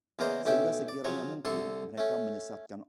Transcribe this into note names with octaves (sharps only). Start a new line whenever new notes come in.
E2 C#3 A#3 A#4 C5 D#5
B1 A3 C#4 E5 G5
D5
C#3 F3 F#3 C#5
C2 D3 A4 C6 C#6
A3 C#4